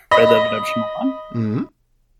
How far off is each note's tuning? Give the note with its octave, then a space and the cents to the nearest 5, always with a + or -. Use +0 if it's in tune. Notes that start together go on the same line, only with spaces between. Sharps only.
D#5 +0 B5 +0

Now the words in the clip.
Red Dead Redemption Online. Mhm.